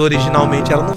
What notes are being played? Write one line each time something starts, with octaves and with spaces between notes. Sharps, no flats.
C3
E2
C3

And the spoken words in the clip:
originalmente ela não